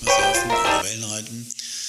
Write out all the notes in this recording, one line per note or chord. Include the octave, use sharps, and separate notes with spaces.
B4 C#5 G5
G4 G5
F4
A#4 E5
G3 A3 D4 D#4